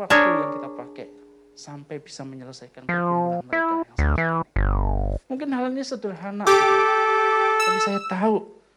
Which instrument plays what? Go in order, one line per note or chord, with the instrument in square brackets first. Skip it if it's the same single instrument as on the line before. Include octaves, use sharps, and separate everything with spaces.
[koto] D4 G#4 A#4 C#5
[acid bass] F3
E4
D2
E3
G1
[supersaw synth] G4 D6 [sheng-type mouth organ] A4
[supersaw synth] E6